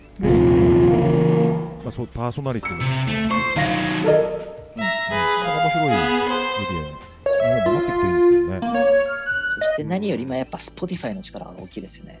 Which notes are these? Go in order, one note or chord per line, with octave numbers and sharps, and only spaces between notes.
A#1 D#2 C3 F4
C#3 E3 A#3
E6 C#7
C3
A3
C5 C#6
D#3 F#3 F5 A#6
A4 A#4 D#5
E5 A#5
G#4 B4
F5
B3 G#4
C5
C#5
E5
F4
A#3
C#5
F6
F#6
D#5